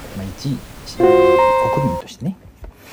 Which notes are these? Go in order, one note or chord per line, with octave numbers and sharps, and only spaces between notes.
F4 F#4 C5
A#5